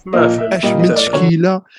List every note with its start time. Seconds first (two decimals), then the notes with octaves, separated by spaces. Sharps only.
0.13 A#2 F3 A#3 D#5
0.38 E5
0.63 A#2 G3 A#3 D#5
0.79 D#5
0.96 D5
1.13 D3 F#3 C#5